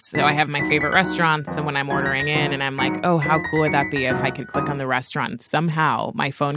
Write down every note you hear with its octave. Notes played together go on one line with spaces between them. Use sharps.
C#2 B2 F#3 B6
D#2 D#3 F#3 B6
C#7
B6
F#6
D#2 D#3 F#3
F2 F3
D#2 D#3 F#3 G#6
A#6
A#6
C#2 C#3 F3
G#2 D#3 F#3 C#7
G#2 F3 B6
B6
A#6
B6
G#2 F#3 C#7
B6
A#6
C#2 B2 F#3 F#6
D#2 C#3 F#3 D#6